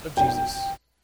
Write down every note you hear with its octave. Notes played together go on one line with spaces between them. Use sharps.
G5